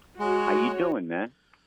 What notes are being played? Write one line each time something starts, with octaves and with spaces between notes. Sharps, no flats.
G#3 F#4 C#5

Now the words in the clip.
How you doing, man?